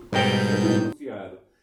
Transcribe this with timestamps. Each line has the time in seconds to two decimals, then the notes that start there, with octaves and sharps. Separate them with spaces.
0.12 G#2 B2 G3 A#4 G5 G6
0.63 A2 B3 D#4